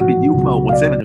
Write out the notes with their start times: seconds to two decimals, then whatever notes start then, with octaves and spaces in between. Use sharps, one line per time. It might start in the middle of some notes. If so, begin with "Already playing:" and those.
Already playing: A1 G#2 F3 G#3 F#4
0.34 C#2 B2 F#3
0.69 F5
0.73 D5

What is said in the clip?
בדיוק מה הוא רוצה, ואני